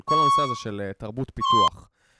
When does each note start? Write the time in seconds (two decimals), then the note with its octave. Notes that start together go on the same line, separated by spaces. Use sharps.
0.08 C#6
1.41 C#6
1.45 C6